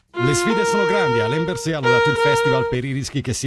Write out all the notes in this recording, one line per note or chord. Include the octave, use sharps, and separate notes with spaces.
F4
A#4
A#4
A#4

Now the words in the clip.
Le sfide sono grandi, Alain Berset ha lodato il festival per i rischi che si